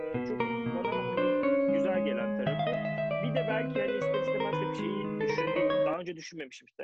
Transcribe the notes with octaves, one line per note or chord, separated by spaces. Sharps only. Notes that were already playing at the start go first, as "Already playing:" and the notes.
Already playing: B4
B2
A#3 A#4
B2
A#4
F#3 B4
D4 C5
C#4 C#5
G#3
G#3
G#3
D#3 E5
F5
D#5
G#3 E5
E5
D#3 E5
D5
D#3
E5
C4 B4
C4 C5
B4
D#3 C#5
C5
C4 C5
A#4
D#3 B4
G#3
D#3
A4
D#3 A#4
B4
C5
D#4 C#5
C#5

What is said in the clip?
çok bana hani güzel gelen tarafı. Bir de belki hani ister istemez hep şeyi düşündüm. Daha önce düşünmemişim işte.